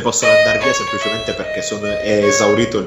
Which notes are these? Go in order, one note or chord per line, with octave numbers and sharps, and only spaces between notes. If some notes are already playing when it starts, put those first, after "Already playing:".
D#5
C#5
E5
D#5
D#5
C#5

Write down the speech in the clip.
possono andare via semplicemente perché sono, è esaurito il